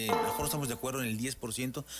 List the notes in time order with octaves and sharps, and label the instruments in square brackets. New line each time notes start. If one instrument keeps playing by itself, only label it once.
[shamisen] A#3 A4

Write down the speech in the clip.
mejor estamos de acuerdo en el 10%,